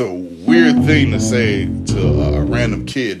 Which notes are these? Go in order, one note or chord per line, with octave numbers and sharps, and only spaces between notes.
B3
F#1
A2
F1
A1
D2
D2
B1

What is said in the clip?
a weird thing to say to a, a random kid